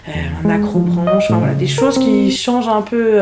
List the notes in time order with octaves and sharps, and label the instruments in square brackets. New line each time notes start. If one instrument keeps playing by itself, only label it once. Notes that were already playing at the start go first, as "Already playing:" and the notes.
[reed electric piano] E2
G#3
F3
D#5
A2
C#3
A#4
C4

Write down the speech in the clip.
un accrobranche, enfin voilà, des choses qui changent un peu